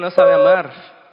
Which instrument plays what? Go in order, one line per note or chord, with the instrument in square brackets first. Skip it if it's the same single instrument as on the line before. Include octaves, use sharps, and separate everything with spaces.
[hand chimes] C#5